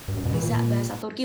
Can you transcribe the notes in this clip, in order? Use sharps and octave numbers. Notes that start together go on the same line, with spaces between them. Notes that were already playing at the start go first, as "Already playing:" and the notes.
G2
F#2
B2
E3
A#2